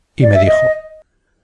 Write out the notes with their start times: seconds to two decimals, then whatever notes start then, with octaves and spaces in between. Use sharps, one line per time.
0.22 D5
0.34 E5
0.46 D#5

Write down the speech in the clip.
y me dijo